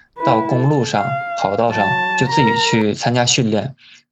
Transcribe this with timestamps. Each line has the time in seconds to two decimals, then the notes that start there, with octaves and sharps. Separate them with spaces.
0.18 E4 B4
0.52 A4
0.97 F5
1.69 F#3 A5
2.30 A#4 A#5